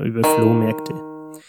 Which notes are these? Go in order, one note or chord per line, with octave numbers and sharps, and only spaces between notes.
D#3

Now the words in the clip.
über Flohmärkte.